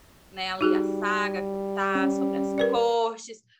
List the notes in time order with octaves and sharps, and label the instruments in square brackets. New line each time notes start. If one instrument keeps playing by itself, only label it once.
[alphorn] G3 [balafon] D#4 F#4 G#4
[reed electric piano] C#4
[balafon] A#4 B4 D5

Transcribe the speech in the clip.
né, ali a saga, Cotá, sobre as cortes.